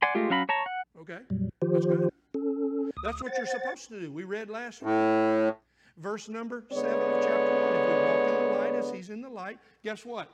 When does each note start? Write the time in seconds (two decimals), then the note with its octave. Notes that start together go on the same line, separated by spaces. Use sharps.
0.02 D5 F#5 G#5 C6
0.15 G#3 A3 F4 G4
0.30 F#3 C#4 F5 A#5 B5
0.49 C#5 A5 A#5 C#6
0.66 F#5
1.30 F2 A#2 F#3 G3
1.62 D#3 F3 F4 G4 C5
2.34 C#4 A4
2.97 D2 D#6
3.26 C5 F#5 A6
4.83 A2
6.72 D3 G#3 B3 C#5 D5